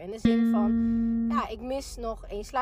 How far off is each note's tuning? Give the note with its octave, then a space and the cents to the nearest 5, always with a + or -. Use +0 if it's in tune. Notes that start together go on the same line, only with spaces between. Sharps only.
A#3 -25